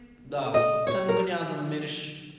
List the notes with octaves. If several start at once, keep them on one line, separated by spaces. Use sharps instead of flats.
D#5
C#5
A#4